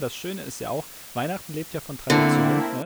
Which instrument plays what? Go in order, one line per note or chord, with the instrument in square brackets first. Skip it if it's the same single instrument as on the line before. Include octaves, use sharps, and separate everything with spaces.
[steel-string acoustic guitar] D3 [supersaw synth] A#3 C4 E4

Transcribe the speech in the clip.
das Schöne ist ja auch, Weihnachten lebt ja von Tradition. Ne?